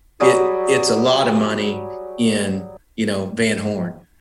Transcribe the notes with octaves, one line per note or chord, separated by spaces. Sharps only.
F#3 G3 G#4